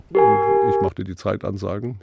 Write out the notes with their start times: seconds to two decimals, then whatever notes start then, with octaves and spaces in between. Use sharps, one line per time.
0.15 G4 A#4 G#5